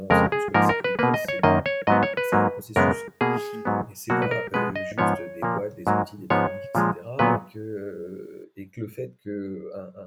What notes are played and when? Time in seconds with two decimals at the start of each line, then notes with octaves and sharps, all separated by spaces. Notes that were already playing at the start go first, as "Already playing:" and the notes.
0.10 F2 C#3 G#3 A#4
0.32 G#4
0.54 G#2 F3 A#3 A#4
0.69 A#4
0.84 B4
0.99 B2 A#3 B4
1.14 D#5
1.28 C#5
1.43 F#2 D#3 A#3 D#5
1.66 C#5
1.87 G#2 F#3 B3 D#5
2.03 C#5
2.17 B4
2.32 G#2 F#3 A#3
2.76 F#2 C#3 G#3 B3 A#4
3.21 B2 A#3 G#4
3.65 G#2 F#3 B3
4.10 B2 F#3 A#3 F#4
4.22 B4
4.31 A#4
4.54 B2 G#3 B3 B4
4.76 D#5
4.98 G#2 F3 B3 C#5
5.42 A#2 F3 A#3
5.87 G#2 F#3 A#3
6.30 G#2 F3 G#3 B3 C#5
6.75 A#2 F3 G#3
7.19 A#2 F#3 B3 B4